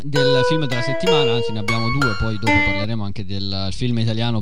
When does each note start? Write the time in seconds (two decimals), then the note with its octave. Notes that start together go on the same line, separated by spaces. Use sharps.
0.16 B4
0.72 E4
1.07 A#4
1.68 C#6
2.02 F6
2.47 D4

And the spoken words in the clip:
del film della settimana, anzi ne abbiamo due, poi dopo parleremo anche del film italiano